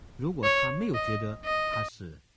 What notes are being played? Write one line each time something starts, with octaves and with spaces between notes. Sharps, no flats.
C#5
D#5
D#5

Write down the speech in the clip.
如果他没有觉得他是